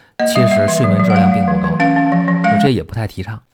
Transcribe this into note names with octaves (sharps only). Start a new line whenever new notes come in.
A#3 D#5
G3 E5
A#3 E5
E3
F#3
F#3
F#5
A3 F5
F#3
E3
E3
C#4 F5
C#4
F3
F3
G#3 F5